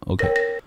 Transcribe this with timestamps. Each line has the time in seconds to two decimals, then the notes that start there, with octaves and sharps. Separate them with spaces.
0.19 A#4 C#5 G5 A#6
0.36 A#6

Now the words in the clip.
OK，